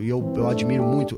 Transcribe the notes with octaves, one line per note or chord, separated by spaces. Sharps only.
E3 C4
A3
D4
A3
G4